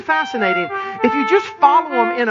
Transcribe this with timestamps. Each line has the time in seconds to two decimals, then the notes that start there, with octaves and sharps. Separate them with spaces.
0.10 G5
0.40 F5
0.69 G4
1.00 A4
1.60 F4
1.90 F4